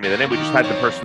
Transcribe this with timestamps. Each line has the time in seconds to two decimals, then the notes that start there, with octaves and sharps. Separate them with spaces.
0.04 A#3 F#4
0.32 D#3 D#4 G4
0.64 F3 C4 C#5